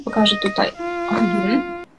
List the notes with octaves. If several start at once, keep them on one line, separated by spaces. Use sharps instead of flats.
D#5
F4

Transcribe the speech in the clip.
Pokażę tutaj. Mhm.